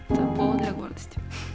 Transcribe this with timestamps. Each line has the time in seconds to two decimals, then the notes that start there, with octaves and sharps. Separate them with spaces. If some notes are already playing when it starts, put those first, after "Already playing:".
0.10 F2 C3 D#3 G#3 G#4
0.39 F2 C3 D#3 G#3 G5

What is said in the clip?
Это повод для гордости.